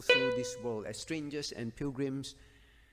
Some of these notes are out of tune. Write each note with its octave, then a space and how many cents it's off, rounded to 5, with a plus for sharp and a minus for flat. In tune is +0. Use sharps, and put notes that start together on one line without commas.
B4 +10